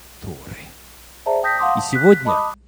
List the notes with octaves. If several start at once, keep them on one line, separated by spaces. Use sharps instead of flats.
G#4 C5 D5 E5 A5 A#5
G5 A5 D#6 G6 A#6 B6
F5 F#5 A5 C6 D6 D#6
A5
F#6 B6
D#5 A5 B5 D6 D#6